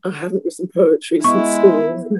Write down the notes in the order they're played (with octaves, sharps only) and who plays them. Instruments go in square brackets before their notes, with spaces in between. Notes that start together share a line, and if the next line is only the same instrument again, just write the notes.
[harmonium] G#3 [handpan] B3 [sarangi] E4 [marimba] C#6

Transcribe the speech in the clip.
I haven't written poetry since school. And